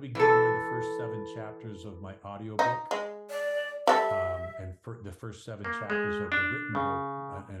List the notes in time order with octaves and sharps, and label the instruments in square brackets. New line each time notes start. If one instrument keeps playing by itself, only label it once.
[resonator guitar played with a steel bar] E3 A4
[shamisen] D#4
G#3
[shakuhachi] D5
[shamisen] G3 A4 [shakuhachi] E5
[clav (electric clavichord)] A#3
G#3
D4
C#3